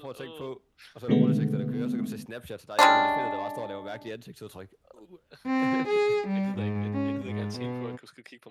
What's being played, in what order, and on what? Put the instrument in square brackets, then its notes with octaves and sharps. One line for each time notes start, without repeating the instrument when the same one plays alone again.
[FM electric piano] B2 D3 D#3 G#3 A3 B3
[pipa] G3 G#3 C#4 D4
[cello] C4
G#4
G3
G#2
C#4
G#2
B2